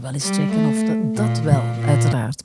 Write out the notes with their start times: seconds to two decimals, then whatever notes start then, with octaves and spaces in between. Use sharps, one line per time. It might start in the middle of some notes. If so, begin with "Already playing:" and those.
0.21 G3
0.52 A3
1.16 A#2
1.47 A#2
1.79 A#2